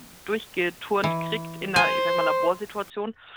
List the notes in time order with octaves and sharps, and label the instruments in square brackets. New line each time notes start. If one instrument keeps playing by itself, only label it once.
[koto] E3
[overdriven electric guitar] C5 [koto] G#5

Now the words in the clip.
durchgeturnt kriegt in einer, ich sag mal, Laborsituation,